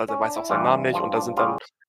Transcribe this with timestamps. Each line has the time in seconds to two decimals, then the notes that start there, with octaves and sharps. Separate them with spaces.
0.08 C#4
0.22 D4
0.36 E4
0.49 G2 E3 G3 F4
0.93 G2 F3
1.15 D4
1.37 C#3 G3 F4